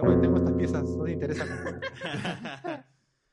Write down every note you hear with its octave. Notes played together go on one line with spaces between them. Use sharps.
F2 B2